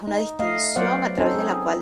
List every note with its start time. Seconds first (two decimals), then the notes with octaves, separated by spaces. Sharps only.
0.07 D#4
0.39 A3 D#5 F5
0.76 F#3 B3 C5 D5 F5 F#5
1.18 C4 C#4 D#4 A4 C5
1.35 G#4